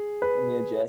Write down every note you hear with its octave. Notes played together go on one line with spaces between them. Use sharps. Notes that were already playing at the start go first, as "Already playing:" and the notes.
Already playing: G#4
B4